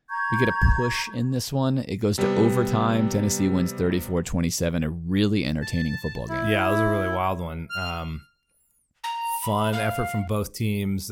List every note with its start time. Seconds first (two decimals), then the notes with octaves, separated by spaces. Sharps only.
0.10 A#5 C#6 G6 G#6
2.18 C3 G3 B3
5.62 A5
6.29 E4
7.70 F6
9.04 A#5
9.42 B5
9.73 F5